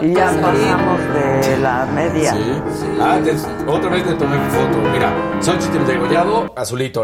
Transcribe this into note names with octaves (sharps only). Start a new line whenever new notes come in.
F2 G#4
D#3
C3 A#4
F2
F2 D5
D#3
C3
F2
C#2
E3
C3
C#2
C#2 D5
E3
C3 A4
C#2
D#3 G#4
D#2
G#4
D#3
D#2
D#3 G#4
D#2
D#3
D#2
C#2
E3
C#3
C#2
C#2 A#4
E3
C#3 B4
C#2
E3 C5
G2
E3 C#5
G2
E3 C5
G2
B4
E3 C5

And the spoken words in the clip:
Ya Casarín. pasamos de la media. Sí. Sí, ah, te- otra vez le tomé fotos. Mira, Xochitl degollado, azulito.